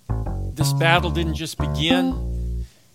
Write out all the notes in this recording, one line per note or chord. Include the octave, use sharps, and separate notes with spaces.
A1
F#1
C#3
D2
D2
C4
A#1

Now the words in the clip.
This battle didn't just begin,